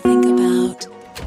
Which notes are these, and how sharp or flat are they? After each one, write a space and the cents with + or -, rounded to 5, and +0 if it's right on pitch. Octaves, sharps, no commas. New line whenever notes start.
B3 +0 F#4 -30